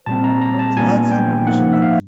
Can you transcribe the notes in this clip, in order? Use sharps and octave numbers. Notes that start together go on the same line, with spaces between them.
A#2 G3 C4 A5
A#5
A#5
A5
A#2 G3 B3 D4 G#5
G5
F3 A#3 D#4 F#5
E5
F5